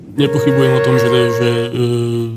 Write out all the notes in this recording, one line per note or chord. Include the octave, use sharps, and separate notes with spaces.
A#4 C#5